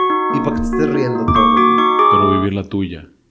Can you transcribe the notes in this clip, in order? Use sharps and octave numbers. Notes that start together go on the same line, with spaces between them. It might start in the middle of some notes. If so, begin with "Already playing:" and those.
Already playing: F#4 C#6
D#4
A#3
A#3
F#4
D#4
A#3
D6
A#3 C#6
F#4 D6
D#4 C#6
G#4 D6
A3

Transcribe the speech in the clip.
Y para que te estés riendo todos los días. Pero vivir la tuya,